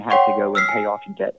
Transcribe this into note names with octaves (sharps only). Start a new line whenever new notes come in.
C#5 F#5 G5 C6 C#6
E6 F6 B6 C7
G#5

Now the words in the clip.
has to go and pay off your debt